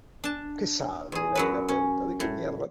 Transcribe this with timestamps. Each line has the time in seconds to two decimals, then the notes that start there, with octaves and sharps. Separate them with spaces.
0.24 D4 A5
1.12 E2 G#4
1.35 F#2 F#3 B4
1.68 C#4
2.20 A2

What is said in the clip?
¿Qué sabe la terapeuta? ¿De qué mierda